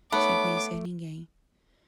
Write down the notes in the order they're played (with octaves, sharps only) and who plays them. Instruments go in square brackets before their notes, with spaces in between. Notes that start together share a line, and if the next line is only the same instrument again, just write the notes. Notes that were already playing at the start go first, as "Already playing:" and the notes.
[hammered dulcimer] A3 [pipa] B3 [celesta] D#4 C#5 [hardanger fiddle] D6